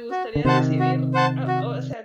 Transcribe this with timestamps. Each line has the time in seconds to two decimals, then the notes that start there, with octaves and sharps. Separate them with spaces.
0.11 F#4
0.35 D3
0.45 C3 D#3 C5 F#5 A5
0.79 F#4
1.14 C5 F#5 A5
1.47 F#4